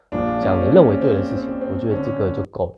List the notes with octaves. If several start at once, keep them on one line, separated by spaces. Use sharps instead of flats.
A#1 A#2 F3 D4
C#4
C4
C#4
C4
C4
C4
D3 C#4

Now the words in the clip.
讲你认为对的事情，我觉得这个就够。